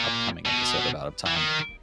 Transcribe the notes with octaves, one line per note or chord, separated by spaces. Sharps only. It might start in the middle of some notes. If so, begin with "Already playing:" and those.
Already playing: A#2
B2
E3
D#3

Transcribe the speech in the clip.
upcoming episode of Out of Time.